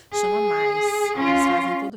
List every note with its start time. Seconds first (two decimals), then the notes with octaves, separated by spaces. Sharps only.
0.12 G#4
1.15 C#4 F4